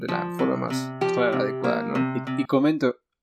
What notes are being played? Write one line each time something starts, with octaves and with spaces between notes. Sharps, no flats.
F3
C3
C3
F3 G4
C3
A#3
C3
C3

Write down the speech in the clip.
de la forma más adecuada, ¿no? Y, y comento,